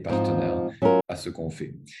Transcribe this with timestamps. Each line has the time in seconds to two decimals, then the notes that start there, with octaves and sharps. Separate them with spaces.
0.09 G#2 F3 C4 D#4
0.82 F#3 C#4 F4 A#4